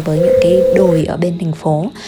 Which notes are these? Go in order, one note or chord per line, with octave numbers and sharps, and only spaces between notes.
B4 C5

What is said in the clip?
với những cái đồi ở bên thành phố